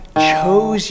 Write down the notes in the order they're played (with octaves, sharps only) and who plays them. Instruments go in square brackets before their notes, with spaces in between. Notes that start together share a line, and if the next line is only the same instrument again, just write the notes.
[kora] D#3